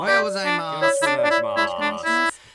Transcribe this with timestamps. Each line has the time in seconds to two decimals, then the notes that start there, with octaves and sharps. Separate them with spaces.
0.08 G4 D5
0.46 D4
0.82 E4 C#5
1.02 E4
1.06 D4
1.19 D5
1.24 D4
1.31 E4
1.57 E4
1.81 D4
2.05 E4